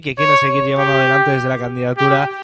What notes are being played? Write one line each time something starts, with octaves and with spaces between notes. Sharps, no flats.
C#5
G4
G4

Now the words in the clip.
que quieren seguir llevando adelante desde la candidatura